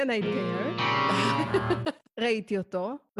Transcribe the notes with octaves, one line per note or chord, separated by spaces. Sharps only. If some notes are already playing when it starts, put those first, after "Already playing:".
A#2 F3 G#3 A#3
C#3 C4 D#4 G4
D#2 A2 G3